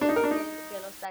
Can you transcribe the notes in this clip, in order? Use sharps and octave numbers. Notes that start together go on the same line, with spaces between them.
D4
D#4
A#4
D4
D#4